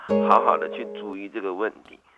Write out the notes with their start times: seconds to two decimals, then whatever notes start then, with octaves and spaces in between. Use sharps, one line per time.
0.09 G#3 G#4 A#4 C#5